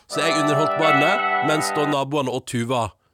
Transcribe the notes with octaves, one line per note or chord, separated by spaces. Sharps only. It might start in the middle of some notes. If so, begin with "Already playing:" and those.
G3 B3 D4 D5 E5
E5 F#5
E5 F#5
D#5 F5